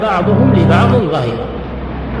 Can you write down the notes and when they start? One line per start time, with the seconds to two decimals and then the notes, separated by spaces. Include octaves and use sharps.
0.20 G2 C3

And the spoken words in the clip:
بعضهم لبعض ظهيرا